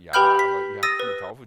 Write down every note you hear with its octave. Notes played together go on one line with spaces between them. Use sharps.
G4 B4 G5 B5 F6 G6
B6
D#6 E6 A6 A#6 D#7
B4